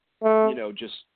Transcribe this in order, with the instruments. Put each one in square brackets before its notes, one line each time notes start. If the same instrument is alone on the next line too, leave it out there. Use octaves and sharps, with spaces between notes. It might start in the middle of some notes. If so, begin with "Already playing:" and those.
[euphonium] A3